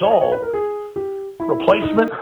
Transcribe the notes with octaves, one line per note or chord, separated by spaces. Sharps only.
C#5
D#5
C#5
B4
A#4
G#4
G4
E4
E4
D#4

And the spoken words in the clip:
all replacement